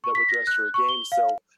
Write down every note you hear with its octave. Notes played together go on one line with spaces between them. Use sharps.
C#6
B6
A#6
F#6
C#6
G7
F5